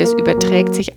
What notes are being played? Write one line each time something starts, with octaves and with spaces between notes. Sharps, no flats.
A#3
F#3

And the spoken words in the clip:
das überträgt sich